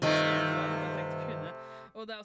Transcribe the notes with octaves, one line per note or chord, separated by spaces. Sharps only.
G2 C3 D#3 A3 F4